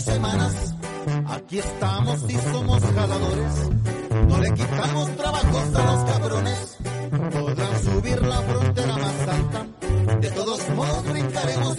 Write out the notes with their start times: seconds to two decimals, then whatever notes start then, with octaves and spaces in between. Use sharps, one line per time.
0.10 A3
0.23 G3
0.35 E3
0.48 G3
0.61 E3
1.65 D3
2.68 G2
3.71 A2
4.22 E2
5.26 G2
5.43 E2
5.59 G2
5.73 A2
5.78 B2
6.80 B2
7.83 B2
7.97 G3
8.10 E3
8.21 D3
8.35 G2
9.38 A2
9.89 G2
10.93 A2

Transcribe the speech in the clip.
semanas. Aquí estamos y somos jaladores, no le quitamos trabajos a los cabrones. Podrán subir la frontera más alta, de todos modos brincaremos